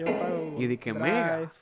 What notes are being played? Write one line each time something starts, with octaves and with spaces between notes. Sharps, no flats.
G#3 A3 B3 C#4 F4